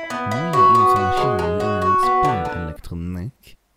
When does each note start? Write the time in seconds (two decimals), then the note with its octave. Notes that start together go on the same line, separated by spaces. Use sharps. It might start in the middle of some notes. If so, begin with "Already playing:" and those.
Already playing: E4
0.10 B3
0.31 E4
0.53 F#4
0.75 B3
0.96 F#4
1.17 G#3
1.39 G#3
1.60 F#4
1.82 F#4
2.03 B3
2.24 D3
2.45 D3